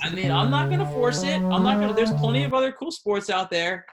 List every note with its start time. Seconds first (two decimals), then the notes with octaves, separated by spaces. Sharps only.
0.23 C#3
0.71 D3
1.18 F#3
1.57 F#3
1.65 G#3
1.89 A3
2.11 D3
2.27 C#3